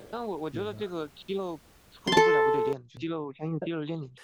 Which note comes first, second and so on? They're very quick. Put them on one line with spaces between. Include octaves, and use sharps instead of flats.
C6 A5 A4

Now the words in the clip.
但我我觉得这个肌肉。负荷不了，我得练肌肉，相信肌肉练练。